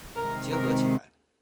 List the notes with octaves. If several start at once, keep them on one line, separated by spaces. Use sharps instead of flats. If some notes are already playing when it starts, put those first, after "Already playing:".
C3 D#3 G#3 C4 A#4
A#4